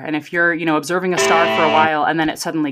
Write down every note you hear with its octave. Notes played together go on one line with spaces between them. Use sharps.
A2 E4 G4